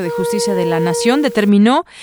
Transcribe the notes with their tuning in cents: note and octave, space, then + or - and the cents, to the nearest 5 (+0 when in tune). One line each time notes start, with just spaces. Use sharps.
A#4 +20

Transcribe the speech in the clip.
de Justicia de la Nación. Determinó